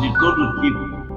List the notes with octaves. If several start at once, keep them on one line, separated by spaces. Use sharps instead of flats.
D6 F#6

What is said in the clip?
de todo tipo